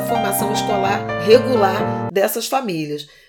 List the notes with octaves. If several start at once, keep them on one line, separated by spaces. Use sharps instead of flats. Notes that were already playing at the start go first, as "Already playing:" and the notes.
Already playing: C3 G3 A#3 D#5
F5
G5
C3 G3 A#3 A#5
G5
F5
A2 A3 F5
D5
A2 A3 C5
A4
A#2 G3 A#3 A4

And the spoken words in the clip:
formação escolar regular dessas famílias.